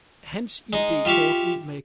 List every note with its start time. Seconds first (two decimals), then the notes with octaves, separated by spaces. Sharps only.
0.73 G#3 D#4
1.05 F4 G4 E5 F5 C#6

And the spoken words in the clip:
hans ID-kort ud med